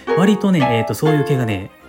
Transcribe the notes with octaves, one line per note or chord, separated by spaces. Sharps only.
F#4 G#4 A#4 C#5
D5 E5 G#5 A5
F4 A4 C#5 F5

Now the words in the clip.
割とね、えーと、そういう系がね